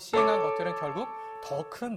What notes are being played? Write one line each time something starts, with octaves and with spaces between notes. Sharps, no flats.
A4 C#5 D6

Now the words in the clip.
시행한 것들은 결국 더큰